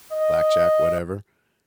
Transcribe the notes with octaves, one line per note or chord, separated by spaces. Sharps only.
D#5